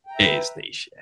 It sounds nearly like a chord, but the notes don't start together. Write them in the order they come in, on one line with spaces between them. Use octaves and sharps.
G5 A#5 E5 B4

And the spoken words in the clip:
It is niche.